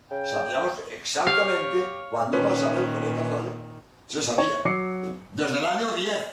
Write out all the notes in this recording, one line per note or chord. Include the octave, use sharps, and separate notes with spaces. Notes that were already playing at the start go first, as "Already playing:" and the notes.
C#3 G5
G4 C#5 F5 F6
A#2 D#3 C#4 B4
C#5
F#3 D6 C7 C#7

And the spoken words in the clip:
Sabíamos exactamente cuándo pasaba el cometa Halley. Se sabía. Desde el año 10